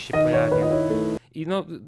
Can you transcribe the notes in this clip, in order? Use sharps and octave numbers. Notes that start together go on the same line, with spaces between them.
D#3 D#5
D#3 C#5
D#3 B4
D#5
E4 C#5
A3